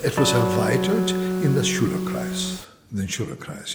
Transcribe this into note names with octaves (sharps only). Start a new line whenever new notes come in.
F#3 D5 A5 B5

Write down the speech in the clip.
etwas erweitert in das Schülerkreis, den Schülerkreis.